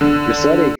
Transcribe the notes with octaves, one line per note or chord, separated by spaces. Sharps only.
D3